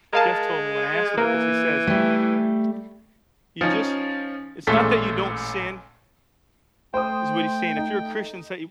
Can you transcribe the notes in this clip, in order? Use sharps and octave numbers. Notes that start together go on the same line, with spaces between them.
G#3 A#4 F5 A5
E3 A#3
G3 A3
F3 C#4 D#4
A1 A#2 G#3 A3 A4 B6
A3 C5 G5 D#6
D#4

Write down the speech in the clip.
Jeff told me when I asked him about this. He says, You just, it's not that you don't sin, is what he's saying. If you're a Christian,